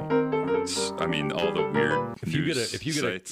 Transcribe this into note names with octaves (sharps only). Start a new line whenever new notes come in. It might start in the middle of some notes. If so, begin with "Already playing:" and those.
Already playing: D#3
C4 A#4
A4
F#2
A#4
A4
G3 A#4
G4
D4
G4
G3 G#4
A4
A#2 A#4
B4